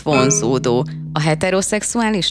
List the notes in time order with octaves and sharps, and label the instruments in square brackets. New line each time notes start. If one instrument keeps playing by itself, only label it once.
[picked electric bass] D#3 B3 [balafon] G3 G#4 C6